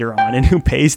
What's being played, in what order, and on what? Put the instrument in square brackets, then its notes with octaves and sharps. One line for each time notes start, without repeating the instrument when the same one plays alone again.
[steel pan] G5